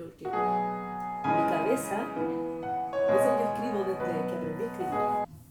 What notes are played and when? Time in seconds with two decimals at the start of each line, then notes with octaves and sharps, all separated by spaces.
0.25 F#4
0.33 B2 F#3 B3 G#4
1.24 C#3 E3 G#3 G#5
2.16 E3 B3
2.63 F#5
2.93 C#5
3.08 B2 G#3 B3 C#5
4.00 B2 F#3 B3 B4
4.80 F#4
4.92 B2 G#3 B3 G#4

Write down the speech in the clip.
Porque mi cabeza. Piensa que yo escribo desde que aprendí a escribir.